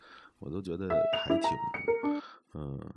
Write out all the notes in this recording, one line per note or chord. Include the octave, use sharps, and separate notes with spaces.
E5
F7
E4
A#5
C#7
A#4
D4